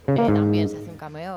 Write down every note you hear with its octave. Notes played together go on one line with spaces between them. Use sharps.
C#3
A#3
G#2